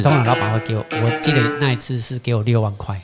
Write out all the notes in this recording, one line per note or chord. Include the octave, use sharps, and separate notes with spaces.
F3
E3
D#3
D#3
D3